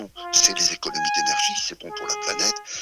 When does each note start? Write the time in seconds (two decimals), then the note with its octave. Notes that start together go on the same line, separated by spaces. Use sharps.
0.17 F4
0.88 G#5
1.90 G#4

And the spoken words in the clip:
c'est les économies d'énergie, c'est bon pour la planète.